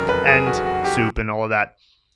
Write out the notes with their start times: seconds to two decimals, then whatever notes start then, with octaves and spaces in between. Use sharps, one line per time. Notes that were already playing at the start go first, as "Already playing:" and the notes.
Already playing: F1 E2 C#3 F#3 A4 A#4
0.09 B4
0.27 G#4
0.46 F#4
0.66 F#4
0.84 G4